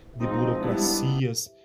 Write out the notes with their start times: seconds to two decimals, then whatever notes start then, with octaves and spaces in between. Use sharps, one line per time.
0.20 F3 G#3 C4 D#4
0.60 G3 B3 D4 E4